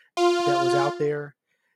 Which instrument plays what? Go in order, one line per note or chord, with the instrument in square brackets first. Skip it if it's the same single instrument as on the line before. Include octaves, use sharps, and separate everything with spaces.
[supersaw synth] F4